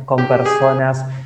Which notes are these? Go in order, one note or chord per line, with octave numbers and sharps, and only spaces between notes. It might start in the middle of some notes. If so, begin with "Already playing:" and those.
G4
G#4